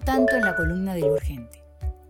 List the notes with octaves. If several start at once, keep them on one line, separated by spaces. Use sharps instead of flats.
A4 C#5 E5
A6
F#6
A4 C#5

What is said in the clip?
tanto en la columna del urgente.